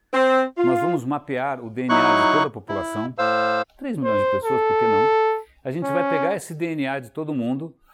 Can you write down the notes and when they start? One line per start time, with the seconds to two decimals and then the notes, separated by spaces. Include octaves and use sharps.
0.14 C4
0.58 F4
1.89 F#3 D#4 E4 C#6 F#6
2.69 E4
3.18 A2 C5 F5 E6
4.04 C5
4.44 A4
5.84 C#4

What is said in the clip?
Nós vamos mapear o DNA de toda a população, 3 milhões de pessoas, por que não? A gente vai pegar esse DNA de todo mundo,